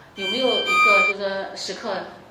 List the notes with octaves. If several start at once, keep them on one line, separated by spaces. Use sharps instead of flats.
G6 D7
D#6 D7